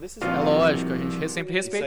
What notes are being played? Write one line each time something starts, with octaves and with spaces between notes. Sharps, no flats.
C2 A#2 F3 C4 F4 F#4 B4 D5